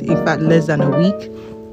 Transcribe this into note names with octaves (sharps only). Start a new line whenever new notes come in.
D#3 F#3 A#3 D#4 D5
F#3 A3 D4
D3 F#3 A3 C4 C5
D5
D#5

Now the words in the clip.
In fact less than a week